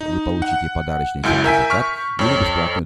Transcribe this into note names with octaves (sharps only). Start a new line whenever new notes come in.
D#4
F#5
C#2 F#2 E4 G6 D7
A#4 E5 G#5 B6
C#6 F6 B6
F2 C#5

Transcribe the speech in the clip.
вы получите подарочный сертификат или бесплатную